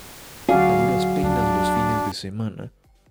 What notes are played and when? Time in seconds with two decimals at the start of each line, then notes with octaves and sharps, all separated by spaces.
0.49 D2 F#3 C#4 F#4 G#4 D5 F5
1.23 D2 F3 D4